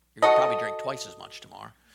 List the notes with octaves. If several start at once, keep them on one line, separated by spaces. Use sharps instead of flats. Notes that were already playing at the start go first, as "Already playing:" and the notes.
F#4 A4 D#5